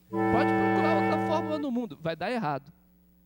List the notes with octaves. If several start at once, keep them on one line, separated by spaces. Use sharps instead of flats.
A2 G3 E4 A4